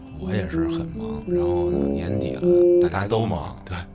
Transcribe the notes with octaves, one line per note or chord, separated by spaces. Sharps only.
F#3
E3
A3
F3
C#2
C2
F3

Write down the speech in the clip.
我也是很忙，然后呢，年底了，大家都忙忙，对